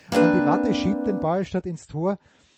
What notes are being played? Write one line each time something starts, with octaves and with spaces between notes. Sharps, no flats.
A#3 C4 D4 B4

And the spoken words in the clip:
an die Latte schiebt den Ball statt ins Tor.